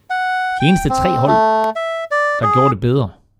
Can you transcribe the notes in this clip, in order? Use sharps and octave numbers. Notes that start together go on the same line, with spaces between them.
F#5
G5
C4
A3
E5
D5
G#4